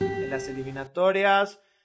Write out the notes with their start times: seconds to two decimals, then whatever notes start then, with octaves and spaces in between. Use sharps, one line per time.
0.01 G4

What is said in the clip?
en las eliminatorias.